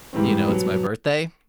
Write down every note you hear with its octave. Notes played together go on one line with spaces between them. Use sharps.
G#2 E3 G3 C4
B2 F#3 B3